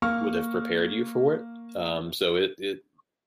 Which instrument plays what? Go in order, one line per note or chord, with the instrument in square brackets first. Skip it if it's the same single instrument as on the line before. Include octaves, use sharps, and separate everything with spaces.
[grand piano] A#3 C#6 F6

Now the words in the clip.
would have prepared you for it. Um, so it, it,